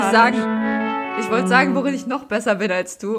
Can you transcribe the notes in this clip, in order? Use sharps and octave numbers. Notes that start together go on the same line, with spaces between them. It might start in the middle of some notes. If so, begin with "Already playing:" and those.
Already playing: A3
B4
A3
C#4
A4
F#4
F#3